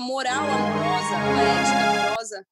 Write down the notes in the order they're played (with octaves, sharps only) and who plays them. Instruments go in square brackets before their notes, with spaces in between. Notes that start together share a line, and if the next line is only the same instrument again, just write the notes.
[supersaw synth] G2 D#3 G#3 G#5 C6
A#5 C#6
F2 C#3 G#3 F5 G#5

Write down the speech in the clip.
moral amorosa, uma ética amorosa,